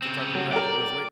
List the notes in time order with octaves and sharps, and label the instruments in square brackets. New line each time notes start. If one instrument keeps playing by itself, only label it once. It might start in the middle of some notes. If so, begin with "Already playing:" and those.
[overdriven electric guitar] C#3 C4
[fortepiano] F#3
[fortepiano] A#4 G5 [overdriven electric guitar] D5